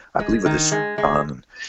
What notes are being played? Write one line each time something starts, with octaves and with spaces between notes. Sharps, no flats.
G#3
D#3
G#3
G#3